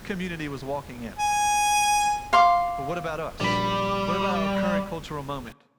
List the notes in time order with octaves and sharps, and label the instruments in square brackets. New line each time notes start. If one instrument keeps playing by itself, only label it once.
[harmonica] G#5
[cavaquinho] F5 C6 D6
[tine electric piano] A#1 B5 [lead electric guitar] G3